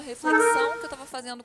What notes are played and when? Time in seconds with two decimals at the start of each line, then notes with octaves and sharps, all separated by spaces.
0.25 D#4
0.32 A4
0.39 A#4